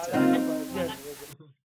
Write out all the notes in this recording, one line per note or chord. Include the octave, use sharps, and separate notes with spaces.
C#3 F#3 A#3 C4 D#4 F4
F2 C3 F#3 C4